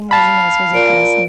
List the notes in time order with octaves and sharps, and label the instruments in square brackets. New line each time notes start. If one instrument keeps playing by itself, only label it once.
[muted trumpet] F5 [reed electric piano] A5 B5
[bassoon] A#2 [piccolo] D7